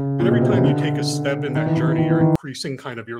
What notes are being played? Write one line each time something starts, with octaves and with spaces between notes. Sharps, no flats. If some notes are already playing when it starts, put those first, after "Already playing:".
Already playing: C#3
A#2
B2
C3
C#3
D3
D#3
E3
D#3
E3
D#3
E3
D#3